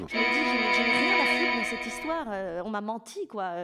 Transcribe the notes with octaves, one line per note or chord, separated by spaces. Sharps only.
B3 E4 F4 D#5 C#7 D7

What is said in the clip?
Je me dis, je n'ai rien à foutre dans cette histoire. euh, on m'a menti, quoi.